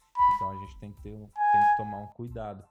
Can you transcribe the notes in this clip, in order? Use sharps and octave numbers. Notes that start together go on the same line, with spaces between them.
B5
G#5